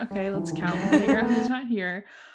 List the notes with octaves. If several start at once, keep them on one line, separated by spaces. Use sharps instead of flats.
G3
E3
F3
D#3
F3
F#3
G3
G#3
A3
A#3
B3